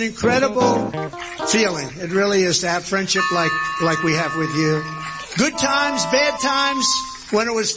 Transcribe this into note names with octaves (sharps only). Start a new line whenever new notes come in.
F#2 A2 F3
G#3
A2 G3 C4 C#4 D#4 B4
D#3 G4
F4
D#4 E4 G4 A#4
C#6 D#6 A6
D5 E5 A5 B5
C6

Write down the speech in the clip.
incredible feeling. It really is to have friendship like, like we have with you. Good times, bad times, when it was